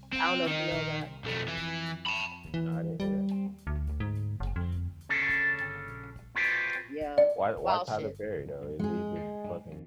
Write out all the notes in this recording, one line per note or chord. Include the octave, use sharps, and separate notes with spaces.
C4
D#3 D#4
B1 A3
E3
A5 B5
E3
G3
D2
G#2
F#1
F2
C#3 C#4 D4 A4
F4 F#4 G#4 B4 C5 D5
D5
G#3 G#4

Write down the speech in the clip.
I don't know if you know that. No, I didn't hear that. Yeah. Why? Why Tyler shit. Perry though? Is he just fucking?